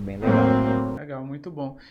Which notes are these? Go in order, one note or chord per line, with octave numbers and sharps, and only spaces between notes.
A2 F#3 A#3 C4